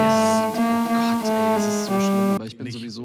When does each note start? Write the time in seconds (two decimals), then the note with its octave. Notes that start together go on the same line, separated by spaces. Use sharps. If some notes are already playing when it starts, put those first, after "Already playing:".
Already playing: A3
0.55 A#3
0.88 A#3
1.23 A3
1.56 G#3
1.90 G3